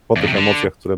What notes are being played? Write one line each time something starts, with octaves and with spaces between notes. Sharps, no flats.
E2
F2
C3
F#2
D3